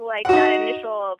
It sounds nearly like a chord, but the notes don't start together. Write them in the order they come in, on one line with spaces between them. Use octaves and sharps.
F#5 F#4 D#4